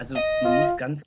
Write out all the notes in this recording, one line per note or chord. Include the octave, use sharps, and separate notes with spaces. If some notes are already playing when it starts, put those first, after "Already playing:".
D#5
F4